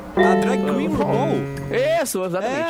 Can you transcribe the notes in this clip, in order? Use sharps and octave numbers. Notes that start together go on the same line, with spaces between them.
G3 F#4 A4 E5 F5
C#3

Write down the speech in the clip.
A drag queen Uh, RuPaul. Isso, exatamente.